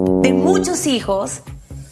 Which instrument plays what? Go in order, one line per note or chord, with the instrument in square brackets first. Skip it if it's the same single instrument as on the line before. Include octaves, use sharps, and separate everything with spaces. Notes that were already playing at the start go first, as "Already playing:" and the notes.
Already playing: [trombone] F#2